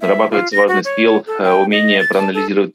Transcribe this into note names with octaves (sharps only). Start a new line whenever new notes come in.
E5
F4
A#6
F#4
C#5
A4
G5
D#5
A6
A5
A4